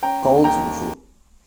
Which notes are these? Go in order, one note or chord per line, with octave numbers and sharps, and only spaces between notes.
C#4 G5 A#5
D#2
D#2 G5 A#5
D#2